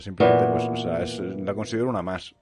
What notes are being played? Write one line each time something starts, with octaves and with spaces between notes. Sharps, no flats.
A#2 E3 B3 F#4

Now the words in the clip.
Simplemente, pues, o sea, es, la considero una más.